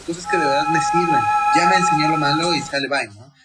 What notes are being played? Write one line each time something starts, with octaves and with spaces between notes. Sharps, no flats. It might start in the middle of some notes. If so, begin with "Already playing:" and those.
G#5 E6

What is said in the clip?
cosas que de verdad me sirven. Ya me enseñó lo malo y sale bye, ¿no?